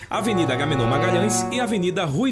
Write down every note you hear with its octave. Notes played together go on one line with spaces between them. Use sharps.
A#2 F#3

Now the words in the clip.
Avenida Gamenon Magalhães e Avenida Rui